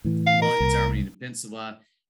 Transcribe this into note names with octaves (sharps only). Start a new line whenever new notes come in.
A2 E3
F5
A#4
C2